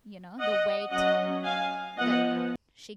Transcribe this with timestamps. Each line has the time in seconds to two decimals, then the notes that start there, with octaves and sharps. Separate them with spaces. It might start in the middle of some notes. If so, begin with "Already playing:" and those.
0.40 D#5 F#5
0.92 F#3 C#4 D#5 F#5
1.45 F5 G#5
1.97 F3 B3 D#5 F#5